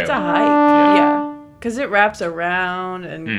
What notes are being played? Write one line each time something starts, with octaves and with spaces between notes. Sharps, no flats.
D4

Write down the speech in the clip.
it's a hike. Yeah. Yeah. Because it wraps around and Mhm.